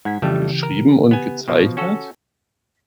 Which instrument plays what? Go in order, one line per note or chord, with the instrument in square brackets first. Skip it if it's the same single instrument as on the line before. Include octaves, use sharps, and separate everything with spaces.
[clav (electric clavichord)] G#2 [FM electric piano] F#5 G#6 B6
[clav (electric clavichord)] F2 G3 A3 [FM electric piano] C#3 E3 G4
[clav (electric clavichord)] A#4
B3 G#5
B2 F3
C#4 F#4 A4